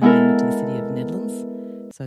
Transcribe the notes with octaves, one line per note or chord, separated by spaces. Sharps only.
G#3 B3 E4 A4 A#4